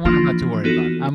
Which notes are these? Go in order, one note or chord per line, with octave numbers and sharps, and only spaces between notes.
E3 F3 A#3 D4 F4
B3 D#4 F#4 A4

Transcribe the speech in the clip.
one I'm not too worried about. I'm